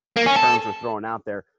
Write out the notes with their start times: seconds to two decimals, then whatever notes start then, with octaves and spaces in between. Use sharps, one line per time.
0.16 A#3
0.26 C#4
0.36 A4